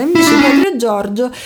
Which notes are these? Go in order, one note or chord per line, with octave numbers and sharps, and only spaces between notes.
E4
D4
C#4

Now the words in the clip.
Invece Pietro e Giorgio